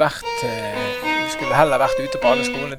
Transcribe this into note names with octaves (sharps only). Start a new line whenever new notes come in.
A#4
B3
D#4
C#5
C5
B3